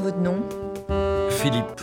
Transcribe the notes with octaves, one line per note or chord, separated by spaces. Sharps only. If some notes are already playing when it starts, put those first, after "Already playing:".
Already playing: G3
G3
A3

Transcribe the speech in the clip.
votre nom Philippe